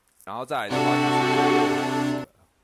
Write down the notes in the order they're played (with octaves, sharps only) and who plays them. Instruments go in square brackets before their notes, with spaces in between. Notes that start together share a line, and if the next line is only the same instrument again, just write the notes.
[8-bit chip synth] C3 D4 [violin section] F#4 [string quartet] G4 A4 A5